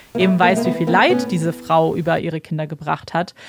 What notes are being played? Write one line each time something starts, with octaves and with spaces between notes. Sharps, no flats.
A#3
A2 G3 A3
A#3
A3
G#3 A#3
E3 A3 B3
A#3 C4
A2 B3 C#4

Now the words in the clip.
eben weiß, wie viel Leid diese Frau über ihre Kinder gebracht hat,